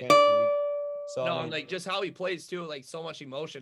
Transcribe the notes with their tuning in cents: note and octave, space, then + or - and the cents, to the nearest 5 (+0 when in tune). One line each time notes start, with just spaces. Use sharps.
D5 -20